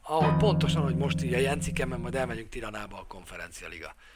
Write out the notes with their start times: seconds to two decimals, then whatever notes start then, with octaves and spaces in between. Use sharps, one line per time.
0.20 F2 D#3 D#5 G#5 B5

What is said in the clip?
Ahogy pontosan, hogy most a Jencikemben, majd elmegyünk Tiranába a konferencialiga